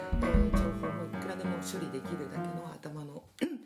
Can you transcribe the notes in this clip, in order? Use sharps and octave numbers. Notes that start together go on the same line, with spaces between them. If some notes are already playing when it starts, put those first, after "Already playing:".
Already playing: F#2 F#3
A#3
A2
G#3
A2 G3
A2
F#2
F#2
F#2
F#2
F3